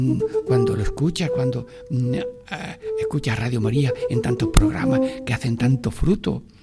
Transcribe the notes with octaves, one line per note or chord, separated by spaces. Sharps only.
D#4
A4
A4
G4
B4
B4
A4
G4
A4
B4
B4
A4
F#4
E4
D#4
C4
B3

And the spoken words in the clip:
cuando lo escuchas, cuando ah, escuchas Radio María en tantos programas que hacen tanto fruto.